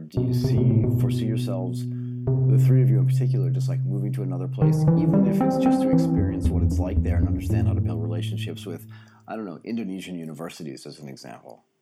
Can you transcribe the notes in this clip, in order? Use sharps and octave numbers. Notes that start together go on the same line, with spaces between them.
B2
C3
B2
A2
B2
C3
D#3
E3
G3
C4
C4
E3
F#2
E2
F#2
E2
F#2
A2